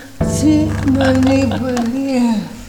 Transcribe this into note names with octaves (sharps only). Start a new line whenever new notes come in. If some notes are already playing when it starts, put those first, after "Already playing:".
D2 G2 E3 A3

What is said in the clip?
sie manipuliert.